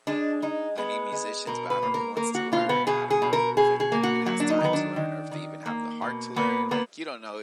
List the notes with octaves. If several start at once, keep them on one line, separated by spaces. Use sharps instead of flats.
G#3 D4
G#3 D#4
G#3 B3
G#3
B2 A#4
B4
A#3
A#4
A#3 A#4
F#4
B2 F4
B3
B2 G#4
G#4
B2
A#4
B2 G#4
G#4
A#3
F#4
F#3 F#4
D4
D#4
D#3 B3
D4
D#3
D#3
A#3
B2
A#3 B3
A#3 B3